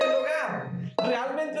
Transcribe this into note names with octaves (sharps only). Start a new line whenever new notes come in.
D#5
E5